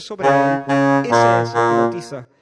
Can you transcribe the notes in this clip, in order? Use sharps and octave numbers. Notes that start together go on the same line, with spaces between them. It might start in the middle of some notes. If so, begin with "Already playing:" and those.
C#3
C#3
A#2
A#2